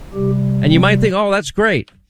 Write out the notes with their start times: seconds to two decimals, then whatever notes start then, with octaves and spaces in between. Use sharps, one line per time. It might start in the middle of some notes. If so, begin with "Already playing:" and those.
0.13 C3 G3 G4
0.71 C4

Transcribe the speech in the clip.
and you might think, "Oh, that's great."